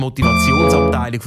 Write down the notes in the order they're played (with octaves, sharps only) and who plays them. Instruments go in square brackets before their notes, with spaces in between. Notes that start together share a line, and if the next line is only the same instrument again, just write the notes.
[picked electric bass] E2 F3 A3 [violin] D6
[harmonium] C#3 E3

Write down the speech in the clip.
Motivationsabteilung